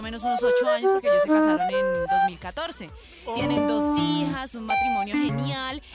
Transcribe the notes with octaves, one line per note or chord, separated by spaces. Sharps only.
F#5
B4
D#5
G4
D5
D#4
F#5
C5
G5
C#3 D4 D5
D5
E3
G5
D4
C#3